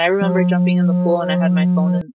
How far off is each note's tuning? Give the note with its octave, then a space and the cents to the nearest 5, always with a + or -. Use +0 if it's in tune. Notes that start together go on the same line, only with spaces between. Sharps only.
F3 +45